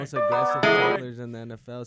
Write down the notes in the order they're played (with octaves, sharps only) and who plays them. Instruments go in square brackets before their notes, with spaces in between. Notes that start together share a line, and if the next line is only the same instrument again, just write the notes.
[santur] D5
[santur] B3 [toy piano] A#5 D6
[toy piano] D5 E6
[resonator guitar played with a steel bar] G#3 [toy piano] E4 A4 E5
[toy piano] F4 A#4 D5